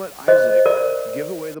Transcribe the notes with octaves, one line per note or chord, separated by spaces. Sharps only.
C5 D#5
A#4 D5